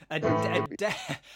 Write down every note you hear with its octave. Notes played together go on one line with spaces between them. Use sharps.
A2 E3 A3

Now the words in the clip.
A, a, de-